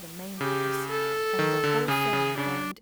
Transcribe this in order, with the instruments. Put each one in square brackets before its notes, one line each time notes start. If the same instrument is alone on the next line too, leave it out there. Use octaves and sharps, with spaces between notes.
[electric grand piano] C#3 [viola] G4
[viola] A4
[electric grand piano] D#3
D3
[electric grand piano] C#3 [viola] G#4
[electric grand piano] C#3
[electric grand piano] C#3 [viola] D4